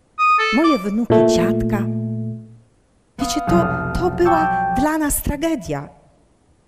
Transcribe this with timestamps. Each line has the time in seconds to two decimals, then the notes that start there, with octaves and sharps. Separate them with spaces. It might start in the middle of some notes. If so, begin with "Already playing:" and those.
0.18 D#6
0.39 A4
0.64 D6
1.10 A#2 A3
3.18 B3 F5 D#6
3.47 F1 B1 F#3 D#6 F6
4.25 G5 A5 C#6 D6 E6 G6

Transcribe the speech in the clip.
moje wnuki dziadka. Wiecie, to, to była dla nas tragedia.